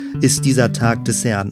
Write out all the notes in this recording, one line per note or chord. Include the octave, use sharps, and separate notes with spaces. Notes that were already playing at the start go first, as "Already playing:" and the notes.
Already playing: C#4
D3
D3
G3
B2
G3